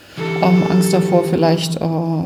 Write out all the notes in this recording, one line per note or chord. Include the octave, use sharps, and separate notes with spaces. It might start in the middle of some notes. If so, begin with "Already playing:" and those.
D3 E3 G4 A4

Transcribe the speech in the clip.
ähm, Angst davor, vielleicht äh,